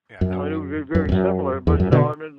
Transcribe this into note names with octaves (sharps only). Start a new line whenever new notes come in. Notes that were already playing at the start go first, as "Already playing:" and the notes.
F#2
F#2
E2
F#2
E2
F#2
B2 D3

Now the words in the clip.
Yeah, that I mean, would it would be very similar, but you know, I mean,